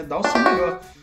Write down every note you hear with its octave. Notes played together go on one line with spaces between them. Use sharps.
D4
G4
F#4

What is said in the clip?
Dar o seu melhor.